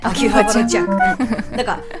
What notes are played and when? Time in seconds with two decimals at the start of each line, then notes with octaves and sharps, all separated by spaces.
0.17 C#4
0.32 G#5
0.54 A#3
0.70 F4
0.87 G3
1.00 F#5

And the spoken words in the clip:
秋葉秋葉ジャック。うんなんか